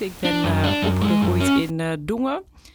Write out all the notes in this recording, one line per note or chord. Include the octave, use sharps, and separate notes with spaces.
D4
F#2
D4
F#2
G#3
F#2
C#4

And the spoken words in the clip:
Ik ben opgegroeid in Dongen.